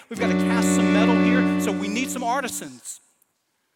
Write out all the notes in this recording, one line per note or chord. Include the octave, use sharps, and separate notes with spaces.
F#2 F#3 D4